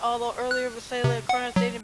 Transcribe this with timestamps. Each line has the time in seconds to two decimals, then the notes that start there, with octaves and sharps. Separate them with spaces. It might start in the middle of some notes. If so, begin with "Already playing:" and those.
0.51 F#6
1.04 C3
1.29 F#5
1.56 F#3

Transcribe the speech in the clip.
although earlier Visalia crimes dating